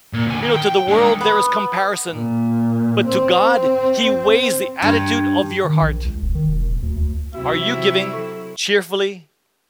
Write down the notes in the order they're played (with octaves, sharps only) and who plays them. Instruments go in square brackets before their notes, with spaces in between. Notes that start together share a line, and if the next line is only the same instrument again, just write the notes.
[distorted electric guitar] A#2
D2 G#5
D#3
G5
D3 G#3
[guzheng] B3
[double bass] A#2
C4
[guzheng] G2
[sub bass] D#3
A#1
C#2
D#1
D#3
E1
D1
D2
D2
[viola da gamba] C3 F#3 E4 [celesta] F#4 [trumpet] E5
[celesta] A4 C#6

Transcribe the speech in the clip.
You know, to the world there is comparison, but to God, He weighs the attitude of your heart. Are you giving cheerfully,